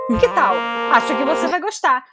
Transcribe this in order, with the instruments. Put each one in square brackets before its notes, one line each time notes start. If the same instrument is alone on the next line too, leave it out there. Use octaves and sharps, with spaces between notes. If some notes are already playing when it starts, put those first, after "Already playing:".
Already playing: [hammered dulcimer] A#4 C5 D#5
[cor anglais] F3
G3
[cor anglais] A#3 [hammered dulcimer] A#4 D5
[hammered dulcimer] A#4 D5
A4 C5
G4 A#4
A4 C5
G4 A#4
[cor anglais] A#3 [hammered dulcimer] A4 C5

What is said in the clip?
Que tal? Acho que você vai gostar.